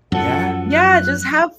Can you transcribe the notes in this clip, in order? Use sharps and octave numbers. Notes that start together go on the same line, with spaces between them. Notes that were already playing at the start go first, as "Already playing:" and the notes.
F#2 F3 A4 F#5
F#6